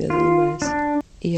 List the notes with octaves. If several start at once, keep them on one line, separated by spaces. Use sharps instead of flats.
F4
D4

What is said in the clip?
я занимаюсь. И